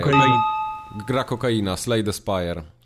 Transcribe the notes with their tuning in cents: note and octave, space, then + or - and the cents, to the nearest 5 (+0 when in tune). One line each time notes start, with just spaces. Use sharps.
A5 -30 D#6 +0